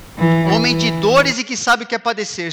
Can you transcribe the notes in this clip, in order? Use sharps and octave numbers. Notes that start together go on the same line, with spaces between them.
E3
E3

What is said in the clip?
homem de dores e que sabe o que é padecer.